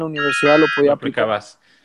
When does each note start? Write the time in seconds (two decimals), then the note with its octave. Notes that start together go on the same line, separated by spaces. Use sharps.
0.16 E6 F6 G#6 A#6 F7
0.29 D#7
0.45 D#6 E6 G6 B6 C7 G7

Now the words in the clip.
la universidad lo podía aplicar.